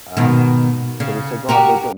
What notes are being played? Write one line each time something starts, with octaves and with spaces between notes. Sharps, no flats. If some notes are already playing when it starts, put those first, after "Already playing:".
G#2 B2 D#3
C#3
F#4 G4 A#4